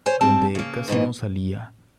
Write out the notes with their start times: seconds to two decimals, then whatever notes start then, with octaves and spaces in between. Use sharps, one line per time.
0.06 C5 C#5 G#5
0.21 G3 C4 A5
0.55 C#3 A#3
0.88 G#2 B2 D3 E3